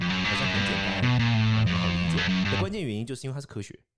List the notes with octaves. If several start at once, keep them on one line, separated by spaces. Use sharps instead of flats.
F2
F#2
G#2
G2
F#2
G2
B2
A#2
A2
F2
E2
F2
F#2
G2